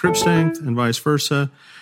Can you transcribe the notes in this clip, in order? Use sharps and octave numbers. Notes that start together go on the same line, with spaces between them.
G1 A4
A4
E4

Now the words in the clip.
grip strength, and vice versa